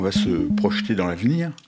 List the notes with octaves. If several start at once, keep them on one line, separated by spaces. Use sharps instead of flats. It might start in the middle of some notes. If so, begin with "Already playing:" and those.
G#3
B3
D4
G#3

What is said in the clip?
va se projeter dans l'avenir.